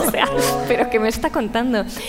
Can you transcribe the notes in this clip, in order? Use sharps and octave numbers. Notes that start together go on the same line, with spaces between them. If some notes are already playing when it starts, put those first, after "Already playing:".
C#3 C#5
B4
B3 C#5
B3